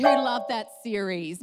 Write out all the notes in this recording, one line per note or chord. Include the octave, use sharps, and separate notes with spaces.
C#5 D5 E5 G5 G#5 C#6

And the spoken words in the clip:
Who loved that series?